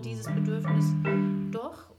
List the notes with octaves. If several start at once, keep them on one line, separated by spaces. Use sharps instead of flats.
D#3 G3 D4
D#3 G3 D4
G3 D4 G4 A#4